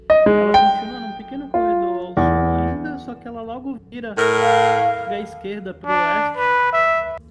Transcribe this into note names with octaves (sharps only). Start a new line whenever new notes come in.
D#5
G#3
G5
F4
E2
A2 A#4
F5
D4
B4
E5